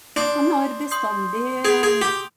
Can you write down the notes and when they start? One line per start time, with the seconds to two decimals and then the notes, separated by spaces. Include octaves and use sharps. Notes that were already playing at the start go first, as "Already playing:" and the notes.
0.16 D4 C6 D#6 G6 C7
0.91 C6 D#6 G6 C7
1.64 G#4 D#6 G6 D7 F7
1.83 G#4
2.02 G4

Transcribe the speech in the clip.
Han har bestandig eh,